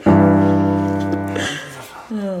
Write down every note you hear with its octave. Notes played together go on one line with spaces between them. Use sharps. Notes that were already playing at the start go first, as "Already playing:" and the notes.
G2 E3 G3